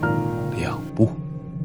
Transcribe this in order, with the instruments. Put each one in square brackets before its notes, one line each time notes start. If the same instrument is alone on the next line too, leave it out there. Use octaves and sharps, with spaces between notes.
[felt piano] G#1 A#2 A#5 F6